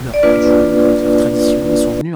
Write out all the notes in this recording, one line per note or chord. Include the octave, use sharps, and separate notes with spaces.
D5
A#3 D4 F4 B4